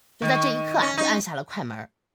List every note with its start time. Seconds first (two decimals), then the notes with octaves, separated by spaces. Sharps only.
0.22 D#3
0.82 C#4
0.98 D#4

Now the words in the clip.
就在这一刻啊，就按下了快门，